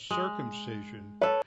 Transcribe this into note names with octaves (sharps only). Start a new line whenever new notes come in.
G#3
A4 B4 C#5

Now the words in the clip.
circumcision,